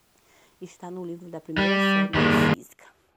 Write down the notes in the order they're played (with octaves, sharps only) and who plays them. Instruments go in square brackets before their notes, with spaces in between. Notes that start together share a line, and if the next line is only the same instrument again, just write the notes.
[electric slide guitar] G3
D#3 G3 G#3 A#3